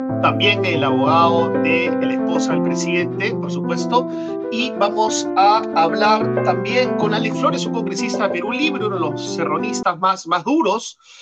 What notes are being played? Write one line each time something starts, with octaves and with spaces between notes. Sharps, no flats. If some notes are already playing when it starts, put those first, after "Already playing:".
Already playing: C4
A2
A2
E4
G4
C3
C4
A2
G3
B4
C4
B4
C4
C4
A3
C4
F3
E4
E4
B2
G3
F3
F3
B3
E4
E4
E4
G4
B4
A3
F4
F4
D4
F4
F4
A3
D4
A3
A3
B2
C5
G3
B3
A3
E3
C4
E4
F3
C4
G3
B3
C5
C5
B3
G3
B2
F4
D4
G3
F4
B3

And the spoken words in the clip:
también el abogado de la esposa del presidente, por supuesto, y vamos a hablar también con Alex Flores, un congresista de Perú Libre, uno de los serronistas más, más duros,